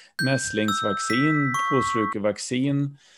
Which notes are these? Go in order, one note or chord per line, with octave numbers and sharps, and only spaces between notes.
G6
E6
B6
C#6